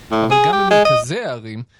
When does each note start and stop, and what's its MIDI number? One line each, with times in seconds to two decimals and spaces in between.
0.11 0.26 45
0.31 0.49 68
0.53 0.70 67
0.71 0.85 56
0.85 0.99 75